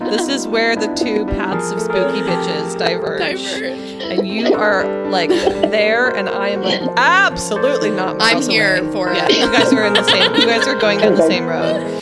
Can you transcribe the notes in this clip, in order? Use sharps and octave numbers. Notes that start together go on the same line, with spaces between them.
B3 D#4 F4
G3
B3
B3 D4 E4
B3
G3
F3 G#4 A#4
A3
G#4 A#4
C4
F3 G4 A4
A3
A3
G3
C4
C4
G3
E4
C4
D4 A4 B4
G3
D4
G3
G3
A#3
F#4 A#4 C5
A#3
F#4
F3
C#4
F3
A3 C5 D5
D#3
D#3
D#3
D#3
D#3
E4 A#4 C5
C#4
A#4 C5
B2
G#3 G#4 A#4
B2
A4 B4
C#4
G#3 A#4 C5
E3
E3
B3
E3
G#3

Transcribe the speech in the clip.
This is where the two paths of spooky bitches diverge. Diverge. And you are like there and I am like absolutely not miles I'm here away. for yeah, it. You guys are in the same you guys are going down the same road.